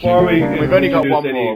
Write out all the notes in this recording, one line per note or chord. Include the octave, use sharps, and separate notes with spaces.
A#2
C#2 F3 A3
C#3 G3 A#3 D4
C#2 C3
C#4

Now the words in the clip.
Before we And we've only got one any- more.